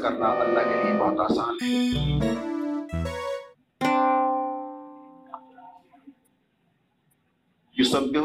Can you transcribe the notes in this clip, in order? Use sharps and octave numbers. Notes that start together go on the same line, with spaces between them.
C3 F3 F#4 B4 D5 D#5
B3 A6 C#7 D#7
B1 D3
A3 A#3 E4 C#5 A#6
D4 E4
E2 E5
B4 C#5 A#5 C#6
C4 D4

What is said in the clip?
کرنا اللہ کے لیے بہت آسان ہے۔ یوسب